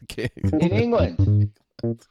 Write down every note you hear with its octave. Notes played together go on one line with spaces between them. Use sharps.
G2
D#3
F3
G#2
F2
G2
G#2
A#2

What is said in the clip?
in England.